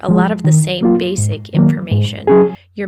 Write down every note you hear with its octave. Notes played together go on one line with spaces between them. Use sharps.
F3 G#3
D#3
F#3 A#3 F4
G#2
D#3 F#3 A#3
G#2
F#3 C#4 G#4